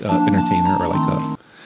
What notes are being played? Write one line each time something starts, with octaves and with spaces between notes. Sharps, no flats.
F3 A#3 D4 A5
A5
A#5
D#3 A3 C4 D#4 C6